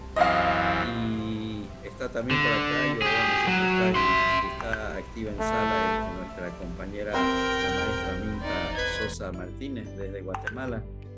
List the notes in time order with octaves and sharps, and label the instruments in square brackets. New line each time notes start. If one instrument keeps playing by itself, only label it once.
[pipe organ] F#2 E3 C4 [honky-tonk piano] D#5 F5
[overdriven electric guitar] D3
G4 G#4
F#3
E5 C6
[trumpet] A3
[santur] C4 C5 [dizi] A#4 [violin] G5
[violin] D#4 D5
[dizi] B4 [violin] G#6